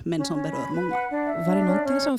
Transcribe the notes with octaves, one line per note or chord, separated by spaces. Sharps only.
C#4
C#4
B5
B4
F#5
D4
E5
D4
C#4
C#4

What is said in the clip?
men som berör många. Var det någonting som